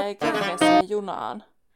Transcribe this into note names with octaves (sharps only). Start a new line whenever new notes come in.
D3
G#3
G3
F3 D#4